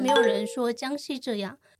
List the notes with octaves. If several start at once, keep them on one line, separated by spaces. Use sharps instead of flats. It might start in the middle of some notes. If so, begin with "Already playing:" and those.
A5
A#4
C5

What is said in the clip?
没有人说江西这样。